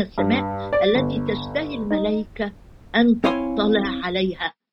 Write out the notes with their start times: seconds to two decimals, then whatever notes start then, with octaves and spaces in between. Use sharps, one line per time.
0.18 G2
0.73 D5
0.95 G1
1.90 D#4
3.24 C4 E4 C#5 F5 G#5 C6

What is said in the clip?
السماء التي تشتهي الملائكة أن تطلع عليها.